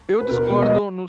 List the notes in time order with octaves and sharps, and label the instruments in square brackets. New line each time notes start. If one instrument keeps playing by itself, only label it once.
[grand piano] B4
B2 A#4
G#3 B3
D#5